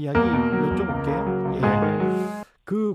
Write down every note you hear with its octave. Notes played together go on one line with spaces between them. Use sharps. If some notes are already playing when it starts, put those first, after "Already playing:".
E2 A#3 A#4
B2
F#3
E2
C#2
C#3
F#3
C#2
G#2 G#3 G#4
D#3
F#3